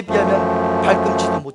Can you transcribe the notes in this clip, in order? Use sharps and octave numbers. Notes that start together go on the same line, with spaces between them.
F#2 F3 A3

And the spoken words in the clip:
비하면 발꿈치도 못